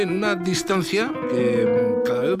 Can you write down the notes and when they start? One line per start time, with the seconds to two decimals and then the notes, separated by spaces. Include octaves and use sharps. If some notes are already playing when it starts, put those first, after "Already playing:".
Already playing: F#4
0.08 E4
0.24 F4
0.40 F4
0.56 E4
0.81 E4
1.00 E4
1.06 D#4
1.14 C4
1.22 B3
1.38 A3
1.55 B3
1.66 A#3
1.76 B3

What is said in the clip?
en una distancia que mm, cada vez